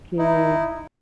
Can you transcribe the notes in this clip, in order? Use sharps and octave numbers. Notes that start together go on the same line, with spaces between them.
D#4 E4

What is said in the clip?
che